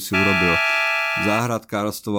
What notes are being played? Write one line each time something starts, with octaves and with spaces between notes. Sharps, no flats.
E5 G#5 A5 D6 F6